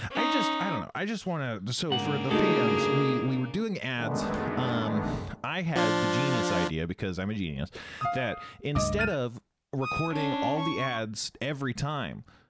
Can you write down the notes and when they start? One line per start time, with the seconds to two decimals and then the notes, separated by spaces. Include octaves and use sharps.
0.11 C#4 D#4
1.90 G#2 C#3 A#3 D4 F#5
2.31 G#3 A3 D#4 F4 F#4 G#4 A4
3.95 F#2 D#3 G#3 A3 B3 D4
5.75 F3 D4 F4
8.01 F5 D#6
8.75 C#2 G2 A3 D#5 D6
8.99 F6 A6 D#7
9.83 D#6
10.11 C#4 D4
10.59 C#6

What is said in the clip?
I just I don't know. I just want to so for the fans, we we were doing ads. Um I had the genius idea because I'm a genius that instead of recording all the ads every time,